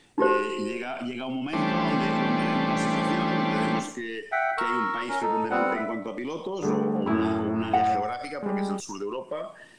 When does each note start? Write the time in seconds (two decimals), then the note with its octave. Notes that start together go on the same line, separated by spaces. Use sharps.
0.18 D#4 F#4 G4 C5
1.53 E3 G3 A3 C#4 D4 C5
4.32 E5 F#5 G5
4.58 A#4 C#6 E6
5.09 C#4 A#4
5.22 D#4 A4
5.50 G3 B3 C4 F#5
5.76 E5
6.62 D3 G3 A3 G#4
7.06 F#2 A2 E4 B5
7.73 F#5
8.43 G3 G#3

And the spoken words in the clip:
eh, llega, llega un momento donde, donde vemos la situación, donde vemos que, que hay un país preponderante en cuanto a pilotos o, una, o un área geográfica, porque es el sur de Europa,